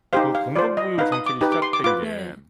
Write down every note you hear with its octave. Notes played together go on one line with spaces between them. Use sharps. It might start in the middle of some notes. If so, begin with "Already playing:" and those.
D#4 G4 C5 F5
F5
F4 C5 D5
D#5
D#4 B4 F5
D#6
D6
D#4 G4 B4
D6
C6
D6
F4 B4 D6